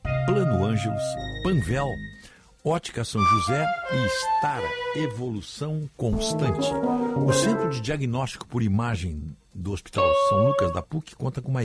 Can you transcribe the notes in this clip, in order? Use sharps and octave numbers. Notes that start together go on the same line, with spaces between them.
C3 D#5 F5
G#1 A#6
D6
F5
C5
A5
B4
A3
D#3
G#4
C#4
A#4
B3
A#4
C#3
C5
E4
A4
C#5